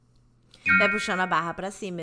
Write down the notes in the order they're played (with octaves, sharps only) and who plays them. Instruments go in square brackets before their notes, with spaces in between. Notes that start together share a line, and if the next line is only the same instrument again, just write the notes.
[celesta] F6 G6 A#6 C#7 D#7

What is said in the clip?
Vai puxando a barra para cima,